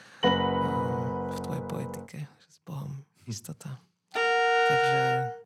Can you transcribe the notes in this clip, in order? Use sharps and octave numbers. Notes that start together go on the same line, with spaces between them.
F#1 B4 F#5 B5 A#6 F#7
A#4 F#5